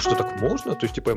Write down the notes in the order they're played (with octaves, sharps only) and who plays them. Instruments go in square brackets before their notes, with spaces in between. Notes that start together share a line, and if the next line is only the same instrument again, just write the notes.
[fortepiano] F#4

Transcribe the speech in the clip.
что так можно? То есть типа я